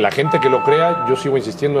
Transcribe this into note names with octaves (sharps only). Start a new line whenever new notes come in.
A5 E6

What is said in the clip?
la gente que lo crea, yo sigo insistiendo